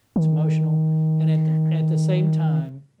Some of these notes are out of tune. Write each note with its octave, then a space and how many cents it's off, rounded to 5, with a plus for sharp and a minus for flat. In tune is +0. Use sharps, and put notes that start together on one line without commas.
D#3 +20